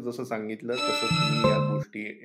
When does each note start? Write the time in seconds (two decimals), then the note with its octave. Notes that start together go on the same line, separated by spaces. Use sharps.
0.75 D4 E6
1.11 D3 E3
1.44 D3 G#3 A#3 C5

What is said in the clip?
जसं सांगितलं तसं तुम्ही या गोष्टी